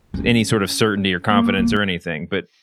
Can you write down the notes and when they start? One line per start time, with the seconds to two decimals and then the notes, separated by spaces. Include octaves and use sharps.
0.14 C#4
1.30 A#3
1.58 A#3